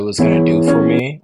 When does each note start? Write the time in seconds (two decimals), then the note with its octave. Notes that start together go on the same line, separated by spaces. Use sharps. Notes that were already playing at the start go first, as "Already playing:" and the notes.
0.18 E3 B3 E4 G#4 C#5
0.68 C#4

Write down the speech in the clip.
was going to do for me.